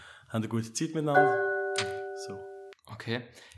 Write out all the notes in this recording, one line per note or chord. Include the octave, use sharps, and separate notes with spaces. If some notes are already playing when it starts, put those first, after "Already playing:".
G4 D5 F#5 F#6